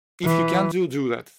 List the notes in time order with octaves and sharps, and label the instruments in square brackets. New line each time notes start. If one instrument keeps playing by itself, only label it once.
[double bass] E3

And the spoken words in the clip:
if you can do do that.